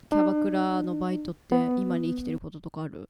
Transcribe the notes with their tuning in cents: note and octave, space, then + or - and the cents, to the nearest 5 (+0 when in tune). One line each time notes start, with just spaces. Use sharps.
D4 +45
B3 +10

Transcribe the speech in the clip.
キャバクラのバイトって今に生きてることとかある？